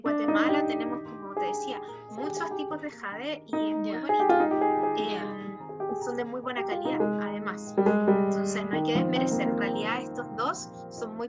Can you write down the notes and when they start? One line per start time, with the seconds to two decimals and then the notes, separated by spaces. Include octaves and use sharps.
0.06 D4
0.28 D#4
0.49 G4
1.37 G#4
2.18 G#4
2.23 G4
2.37 G#4
2.51 G4
3.53 D#4
4.09 G#4
4.20 G4
4.29 F4
4.40 D#4
4.51 G4
4.61 G#4
4.83 G#4
5.69 G#4
5.80 G4
5.89 G#4
6.57 G4
6.71 F4
6.85 D#4
7.00 G#3
7.78 G3
7.86 G#3
8.08 G3
8.73 D#3
8.95 F3
9.16 C4
9.32 A#3
9.45 A#3